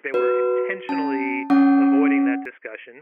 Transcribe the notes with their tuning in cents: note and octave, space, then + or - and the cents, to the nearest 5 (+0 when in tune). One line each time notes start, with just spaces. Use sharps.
F#4 +0 B4 +0
C#4 +0 A5 +0
C#4 +0 F#5 +15 D6 -40